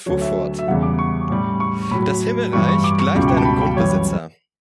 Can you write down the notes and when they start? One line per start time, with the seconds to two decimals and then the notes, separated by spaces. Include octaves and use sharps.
0.06 D2 D3 F#3 C#5
0.21 E5
0.59 E5
0.68 E2 C#3 G3 F#5
0.83 D6
0.99 C#6
1.30 A2 G3
1.60 C#6
1.91 A2 F#3 B5
2.53 G2 E3 G3 C#6
2.68 C#6
2.84 D6
2.99 C#6
3.15 C#2 B2 G3
3.28 G5
3.37 A5
3.45 B5
3.61 G5
3.77 F#2 E3 G3 C#5